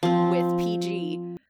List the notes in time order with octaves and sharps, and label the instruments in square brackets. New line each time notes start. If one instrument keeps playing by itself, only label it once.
[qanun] F3 C4